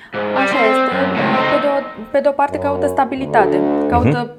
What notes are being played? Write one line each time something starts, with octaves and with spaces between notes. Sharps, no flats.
G#2
G3
C4
F#2
C#2 A2
C4 D#4
F#2
D2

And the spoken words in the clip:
Așa este. Uh, pe de, o, pe de o parte caută stabilitate. Caută uh-huh.